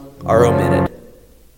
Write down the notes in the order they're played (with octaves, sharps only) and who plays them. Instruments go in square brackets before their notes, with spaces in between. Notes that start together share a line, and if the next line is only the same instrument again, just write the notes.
[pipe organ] F#2 C#3 F3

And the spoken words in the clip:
are omitted,